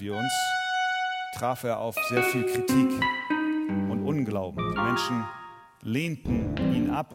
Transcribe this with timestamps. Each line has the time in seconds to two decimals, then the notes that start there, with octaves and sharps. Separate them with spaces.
0.13 F#5
1.97 D#5
2.17 F#4
2.69 C4
3.02 B5
3.30 D#4
3.69 G2
4.56 A1 F3 G#3 D#5 D6
4.76 F4 G4 A#5 C#6 F6
4.96 A#5 D#6 G#6
6.25 E1 C2 G#2 E3
6.40 D2 G#2
6.59 E3 G3 C4
6.75 D2 D4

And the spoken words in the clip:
wir uns, traf er auf sehr viel Kritik und Unglauben. Die Menschen lehnten ihn ab